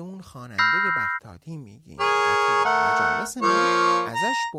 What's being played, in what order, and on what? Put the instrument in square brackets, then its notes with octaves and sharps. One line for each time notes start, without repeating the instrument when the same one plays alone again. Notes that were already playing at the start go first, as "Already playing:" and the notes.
[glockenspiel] B5 E6 F6 G6 A#6 C7
E6
[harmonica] G#4 A#4 C#5
A3 A#4 F#5
F3 A#3 C#5
A#5